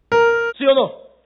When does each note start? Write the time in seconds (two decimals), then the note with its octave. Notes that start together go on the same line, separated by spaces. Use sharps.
0.12 A#4